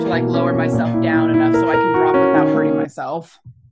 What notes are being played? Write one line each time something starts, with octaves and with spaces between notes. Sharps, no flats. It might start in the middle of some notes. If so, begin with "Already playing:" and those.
Already playing: E3 A#3
B2
C#4
B2
A#2
E4
E4
E4
A#4
A#4
F#4
C#4
D#3
A#3